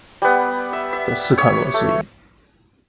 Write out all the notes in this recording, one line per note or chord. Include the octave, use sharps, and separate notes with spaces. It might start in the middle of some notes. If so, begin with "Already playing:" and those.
G3 B3
E5
E5
C#5
A3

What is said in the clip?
的思考逻辑，